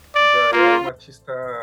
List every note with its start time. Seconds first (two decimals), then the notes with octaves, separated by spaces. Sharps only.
0.15 D5
0.53 A#3 F4